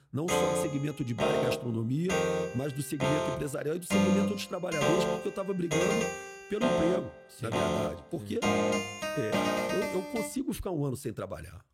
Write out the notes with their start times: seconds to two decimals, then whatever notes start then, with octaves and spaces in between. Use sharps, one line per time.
0.28 F2 D3 F3 G#4
1.19 D2 C3 D#3
2.10 F2 D#3 G4
3.00 F2 C3 F3
3.90 G2 F3 F4
4.72 F4
4.81 D2 D3 F3 G4
5.71 F2 D#3 G#4
5.81 G4
5.91 F4
6.01 G4
6.61 D2 C3 F3
7.52 D2 C3 F3
8.42 A#1 G#2 F3 F4
8.72 F4
9.02 D#4
9.33 A#1 A#2 F3 D4
9.45 D#4
9.57 D4
9.69 D#4
9.82 D4
10.16 D4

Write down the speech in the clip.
Não só do segmento de bar e gastronomia, mas do segmento empresarial e do segmento dos trabalhadores, porque eu estava brigando pelo emprego, na verdade. Porque é, eu, eu consigo ficar um ano sem trabalhar.